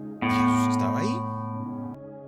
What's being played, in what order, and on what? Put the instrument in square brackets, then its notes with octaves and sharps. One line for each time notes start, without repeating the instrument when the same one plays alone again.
[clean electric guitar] A2 [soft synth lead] B3